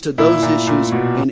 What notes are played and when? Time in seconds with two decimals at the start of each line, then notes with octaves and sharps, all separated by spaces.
0.18 A#2 E4
0.43 A#2
0.67 A#2
0.92 B2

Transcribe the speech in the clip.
to those issues and